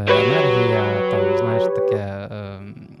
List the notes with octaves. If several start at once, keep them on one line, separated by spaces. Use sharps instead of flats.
F#3 G4 B4 C#5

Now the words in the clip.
Енергія, там, знаєш, таке е,